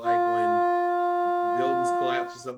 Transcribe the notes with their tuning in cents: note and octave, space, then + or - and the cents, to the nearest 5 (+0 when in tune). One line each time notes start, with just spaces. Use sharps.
F4 +10